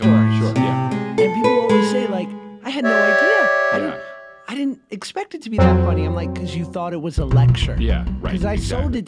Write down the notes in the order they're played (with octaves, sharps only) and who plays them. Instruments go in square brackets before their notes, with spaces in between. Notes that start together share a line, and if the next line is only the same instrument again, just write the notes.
[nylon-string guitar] A2
C3
G#3
A4
B4
G#3
[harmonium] G4 C#5 D5 E5
[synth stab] F2 F#3 C4
[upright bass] D3
B2
F2
D#3
B1
F3
G3
F#2
E2
G#1
E2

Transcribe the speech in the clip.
'em laugh, stories. sure yeah And people always say like, I had no idea. I Yeah. I didn't expect it to be that funny. I'm like, because you thought it was a lecture. Yeah, right, Because I sold it